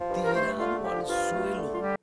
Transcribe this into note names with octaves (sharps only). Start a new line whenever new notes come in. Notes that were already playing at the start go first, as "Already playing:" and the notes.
Already playing: F3
G2
A#4
A3 C5
D3 F4
F3 G4
G2 F4
A3
D3
F4
G3 G4